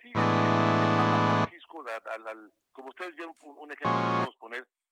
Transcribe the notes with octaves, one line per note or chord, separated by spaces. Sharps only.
A2 E3 G#3 B3 D4
A#2 F3 G#3 C#4 F#4